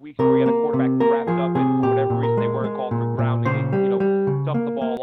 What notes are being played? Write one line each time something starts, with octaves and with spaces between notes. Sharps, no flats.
C3 A#4
A#3
C3
A#3 A#4
F3 G#4
C3 G#4
A#2 G4
A#2
A#4
G#3
G#3
A#2
A#2
C#3 C5
G3
G3
C#3
A#3
A#3